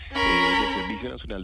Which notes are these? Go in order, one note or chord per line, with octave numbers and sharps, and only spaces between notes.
C#4 A#4 B5